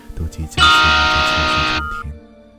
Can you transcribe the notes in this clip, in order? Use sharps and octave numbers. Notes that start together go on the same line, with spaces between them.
D#4 F#4 D#6 F6 F#7